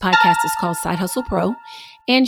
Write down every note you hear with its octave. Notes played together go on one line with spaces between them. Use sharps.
A5 A#5 F6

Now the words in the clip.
podcast is called Side Hustle Pro, and